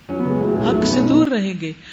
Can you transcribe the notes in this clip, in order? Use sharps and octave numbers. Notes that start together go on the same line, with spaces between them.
F#3 C#4
B3
C#2
G#3
A2 F#3
B1 G#3
F#3
B1 A3
B3
B1
C#4
B2 D#4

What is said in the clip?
حق سے دور رہیں گے۔